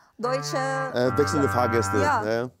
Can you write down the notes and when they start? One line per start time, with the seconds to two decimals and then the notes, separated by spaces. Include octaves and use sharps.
0.22 D3
1.04 G2 G3